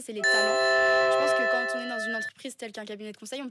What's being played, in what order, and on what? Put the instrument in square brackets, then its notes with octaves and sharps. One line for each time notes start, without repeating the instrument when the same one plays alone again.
[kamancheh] G4 C5 [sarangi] E5 [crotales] A6